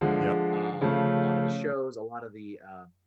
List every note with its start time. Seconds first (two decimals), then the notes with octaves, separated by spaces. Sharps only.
0.01 D3 F3 G#3
0.81 C#3 F3 A3